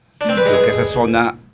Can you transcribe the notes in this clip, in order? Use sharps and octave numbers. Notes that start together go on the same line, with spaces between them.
D4
C4
B4
G#3
G#4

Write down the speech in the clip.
Y creo que esa zona